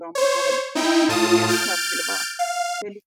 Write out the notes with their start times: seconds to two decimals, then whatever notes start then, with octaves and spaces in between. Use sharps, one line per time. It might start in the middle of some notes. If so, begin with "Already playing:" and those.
0.15 C5 C#5
0.75 D#4 E4 G5
1.09 A2 F4 A5 D#6
1.48 F6 G6 A6 D7
2.39 F5